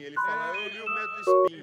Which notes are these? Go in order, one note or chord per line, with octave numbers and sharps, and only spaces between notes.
B5 C6 F#6
D#7 G7
D#6 E6 E7
F#4 A#4 C#5 C#6